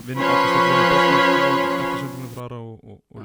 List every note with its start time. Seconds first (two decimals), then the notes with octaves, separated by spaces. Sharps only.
0.17 F3 C#4 B4 C#5 B5 C6